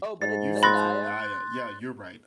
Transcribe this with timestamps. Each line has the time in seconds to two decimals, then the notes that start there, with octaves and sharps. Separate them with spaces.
0.22 G#2 A6
0.63 B5 C6 F#6 A6 A#6